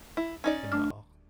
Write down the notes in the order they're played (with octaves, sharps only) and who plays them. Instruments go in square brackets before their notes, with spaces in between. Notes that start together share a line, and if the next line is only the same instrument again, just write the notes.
[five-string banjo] E4
C#4 D#4 D5
[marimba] A3 D4 F6